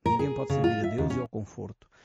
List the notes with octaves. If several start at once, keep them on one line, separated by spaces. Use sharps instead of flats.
A#4
G#4
C#3
F4
E5
D#2
C#4